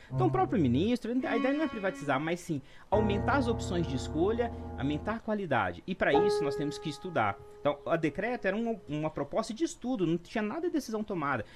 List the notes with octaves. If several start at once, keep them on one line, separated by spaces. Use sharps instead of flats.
C3
F#2
C#4
E1 A#1 A#2 A#5
G#4 G#5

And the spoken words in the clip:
Então, o próprio ministro, a ideia não é privatizar, mas sim aumentar as opções de escolha, aumentar a qualidade. E para isso nós temos que estudar. Então, a decreto era uma, uma proposta de estudo, não tinha nada de decisão tomada.